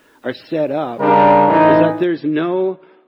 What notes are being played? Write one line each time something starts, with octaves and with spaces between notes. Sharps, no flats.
C#3 G3 D4 A#4
A2 E3 D#4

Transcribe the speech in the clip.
are set up is that there's no